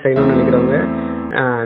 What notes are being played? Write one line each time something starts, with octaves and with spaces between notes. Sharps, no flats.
E2 E3 A3 C4 E5